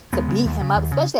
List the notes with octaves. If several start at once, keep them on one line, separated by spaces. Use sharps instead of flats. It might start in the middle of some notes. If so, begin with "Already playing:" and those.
D#2 G#3 B3
C#3
D#2
C#3
D#2
C#3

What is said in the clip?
to beat him up, especially